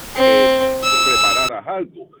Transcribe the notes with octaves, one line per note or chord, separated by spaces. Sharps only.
C4
E6